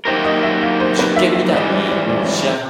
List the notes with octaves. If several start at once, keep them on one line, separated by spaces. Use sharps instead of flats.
F#3 A#3 D#4 G4 A#4 C5
D#5
E5
F5
C5
B4
E5
E5
D5
G#2 E3 G3 D#5
D5
D5
D5
C#5
D5